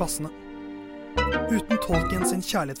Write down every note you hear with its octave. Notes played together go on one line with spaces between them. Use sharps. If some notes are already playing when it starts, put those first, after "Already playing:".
C#2 A2 B4 B5 E6
D#2 B3 D#4 A#4 G6
C5 D5
G#1 F2 E3 E5 D#6 B6
B3 C4 F4 F#4